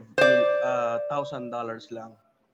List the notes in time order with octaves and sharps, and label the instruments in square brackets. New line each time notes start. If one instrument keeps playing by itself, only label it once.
[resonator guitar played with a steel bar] C5 D5